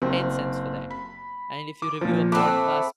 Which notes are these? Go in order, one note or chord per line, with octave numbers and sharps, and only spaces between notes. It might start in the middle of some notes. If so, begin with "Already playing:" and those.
F#1 C4
B5
D6
A#2 F3
A3 C4 B5 D6 F#6